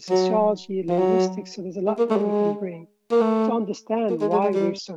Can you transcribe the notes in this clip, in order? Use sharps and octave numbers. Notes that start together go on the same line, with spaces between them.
F#3
F3
F#3
G#3
A#3
A3
G3
G#3
A#3
A3
A#3
G#3
G#3
G#3
G3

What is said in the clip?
sociology, linguistics, so there's a lot that we can bring to understand why we're so